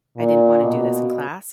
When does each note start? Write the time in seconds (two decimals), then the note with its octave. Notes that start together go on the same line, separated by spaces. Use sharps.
0.18 A#2
0.62 B2